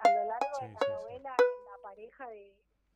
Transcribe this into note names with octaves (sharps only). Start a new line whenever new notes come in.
F5
G#5
C#5
B4